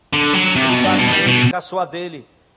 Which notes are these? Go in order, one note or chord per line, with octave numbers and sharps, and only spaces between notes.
D3
F#3
C3
B2
G2
B2
G3
B2